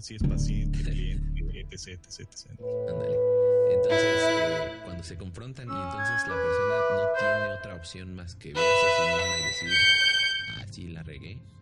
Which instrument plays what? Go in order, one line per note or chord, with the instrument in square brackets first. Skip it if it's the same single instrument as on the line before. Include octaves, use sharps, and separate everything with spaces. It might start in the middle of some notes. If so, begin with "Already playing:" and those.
[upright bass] D1 D3
[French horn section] A2 B4
[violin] E4 F#6
[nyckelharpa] C#4 [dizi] E6
[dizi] G#6
[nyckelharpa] B4 [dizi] D6
[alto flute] E5
[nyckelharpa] C5 [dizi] G6
[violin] B4 E5
B6
G6 C#7